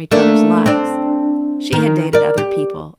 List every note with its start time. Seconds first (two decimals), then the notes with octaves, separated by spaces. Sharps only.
0.11 A3 A#3 D4
0.66 C4 D4
1.73 D#3
2.13 A#4 D5
2.38 G4